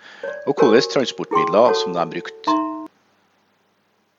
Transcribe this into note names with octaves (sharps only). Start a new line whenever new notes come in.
C#5 D5
F#4 G4 A#4 C5 C#5 G#5
E4 G#4 G5 C6
F#4 A4 C#5 F#5 A5
D#4 E5 A#5 C6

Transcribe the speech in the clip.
og hvilke transportmidler som de brukte.